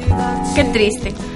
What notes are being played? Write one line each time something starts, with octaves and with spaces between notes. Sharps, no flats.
F#2